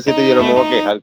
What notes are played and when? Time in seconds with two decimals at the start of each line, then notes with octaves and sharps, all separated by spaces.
0.08 D#4
0.39 A3
0.57 D#4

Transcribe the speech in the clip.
7 yo no me voy a quejar,